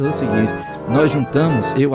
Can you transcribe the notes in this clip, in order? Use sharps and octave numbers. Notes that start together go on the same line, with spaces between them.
F#2 C#3 E3 G#5
G#5
G#5
D2 C3 D#3 G3
G5
F#5
F5
F5
F#2 C#3 E3 A3 G5
G#5
A5
A5